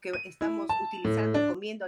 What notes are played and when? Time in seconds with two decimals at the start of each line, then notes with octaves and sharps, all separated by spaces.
0.13 D#7
0.41 E4
0.69 A5
1.05 A2
1.34 D4